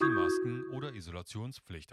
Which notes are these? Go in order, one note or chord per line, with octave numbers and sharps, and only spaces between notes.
E4 F#4 C#6 D#6 G6 G#6